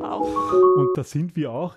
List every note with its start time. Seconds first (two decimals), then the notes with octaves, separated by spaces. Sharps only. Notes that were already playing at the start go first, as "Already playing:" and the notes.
Already playing: D#4 G#4 B4
0.20 D#4 G#4 B4 G#5
0.36 C#6
0.49 F#4 C#5 D#6
0.63 C#6